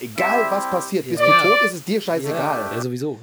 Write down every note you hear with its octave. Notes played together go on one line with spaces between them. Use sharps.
G3 C4 E4 G4 E5
D5
A3 D4 G4